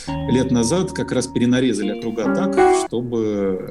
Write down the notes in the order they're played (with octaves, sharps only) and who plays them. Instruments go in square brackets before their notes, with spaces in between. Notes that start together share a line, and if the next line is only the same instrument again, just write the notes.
[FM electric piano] D#2 C#4 A#5
A#3 F4
[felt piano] G3 C#4
[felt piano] E4 F#5 G5 [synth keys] F#4 [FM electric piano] D6 C7